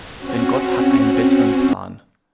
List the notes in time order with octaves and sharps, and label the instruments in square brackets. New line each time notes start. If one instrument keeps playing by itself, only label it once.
[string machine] C4 C#4 F#4